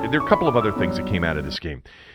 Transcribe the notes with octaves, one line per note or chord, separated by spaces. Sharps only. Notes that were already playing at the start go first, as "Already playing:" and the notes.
Already playing: F#2 D3 F#3 C#4 A5
C#6
B5
D6
E6
G2 F#3 B3